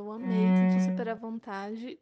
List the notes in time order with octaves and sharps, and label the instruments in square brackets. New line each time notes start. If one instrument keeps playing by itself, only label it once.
[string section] F#3